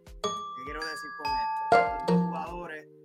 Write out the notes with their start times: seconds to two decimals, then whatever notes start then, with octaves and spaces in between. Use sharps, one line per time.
0.24 G#3 D6
0.82 G#6
1.25 A5
1.72 C4 D4 A#4 F5
2.08 F3 A#4